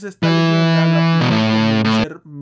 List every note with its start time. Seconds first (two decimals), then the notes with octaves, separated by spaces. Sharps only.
0.23 E3
1.21 B2
1.31 A2
1.85 A2